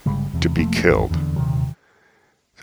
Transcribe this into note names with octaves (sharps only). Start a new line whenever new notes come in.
G1 C#3 G3 G#3
E2 C3
F1 F3 A3 A#3
A1 F2
E2 D3
D#1 C3 D#3 F#3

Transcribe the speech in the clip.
to be killed.